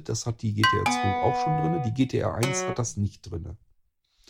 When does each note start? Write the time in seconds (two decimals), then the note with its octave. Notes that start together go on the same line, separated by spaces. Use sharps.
0.64 C6 G6 B6
0.86 B3 G#5
2.43 F#3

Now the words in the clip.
Das hat die GTR 2 auch schon drin. Die GTR 1 hat das nicht drin.